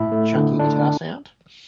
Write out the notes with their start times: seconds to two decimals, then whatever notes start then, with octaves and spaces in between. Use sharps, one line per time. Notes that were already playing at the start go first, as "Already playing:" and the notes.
Already playing: A2 E4 E5
0.12 A3
0.35 D3
0.59 D4